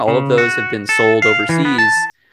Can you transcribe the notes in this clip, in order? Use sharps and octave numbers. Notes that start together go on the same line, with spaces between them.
C#3
F#4
A4
F5
E3
B3
A5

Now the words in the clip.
All of those have been sold overseas,